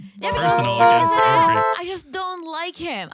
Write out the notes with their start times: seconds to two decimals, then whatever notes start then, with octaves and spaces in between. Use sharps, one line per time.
0.23 G3
0.41 A#3 F4 A#4
0.60 G3
0.79 A#3 F4 A#4
0.98 E4
1.17 A4 C5 E5
1.35 E4
1.54 A4 C5 E5